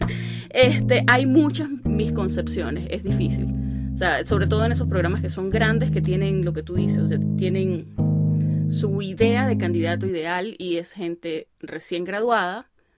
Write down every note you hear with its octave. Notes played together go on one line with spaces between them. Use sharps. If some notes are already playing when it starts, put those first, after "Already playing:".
Already playing: A#2 F3
A#2 G#3 C4
D#2 D#3 A#3
C2 C3 G#3
F2 C3 D#3 C4
D#2 D#3 G#3
G#2 D#3 G#3
G#2 D#3 A#3
G#2 G#3 C4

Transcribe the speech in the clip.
este, hay muchas misconcepciones, es difícil. O sea, sobre todo en esos programas que son grandes, que tienen lo que tú dices, o sea, tienen su idea de candidato ideal y es gente recién graduada,